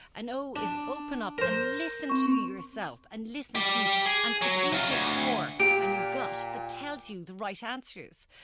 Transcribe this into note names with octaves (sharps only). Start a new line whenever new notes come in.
D4
A#4 C5
C4 C#6
G4 D5
G#4
F#3
C3 F4
D2
A#2 G4 D7